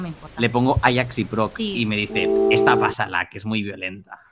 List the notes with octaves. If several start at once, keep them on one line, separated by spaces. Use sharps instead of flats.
A3 E4 G4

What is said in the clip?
me importa. Le pongo Ajax y Proc y me dice, esta pásala, que es muy violenta.